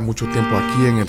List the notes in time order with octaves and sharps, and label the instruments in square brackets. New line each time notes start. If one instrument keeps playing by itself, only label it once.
[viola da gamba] A#3 G4